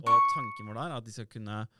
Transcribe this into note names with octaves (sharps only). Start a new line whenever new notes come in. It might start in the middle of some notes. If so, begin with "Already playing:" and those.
C#6